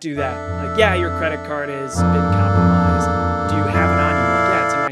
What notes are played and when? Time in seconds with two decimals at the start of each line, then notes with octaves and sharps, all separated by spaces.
0.16 F2 D4 A4 E5
0.46 F2
0.77 F2
1.94 F2 A#3 D4 A4
2.24 G2
2.53 F2
2.83 E2
3.12 F2
3.43 G2
3.72 F2 E4 A4 D5 F5
4.17 A#2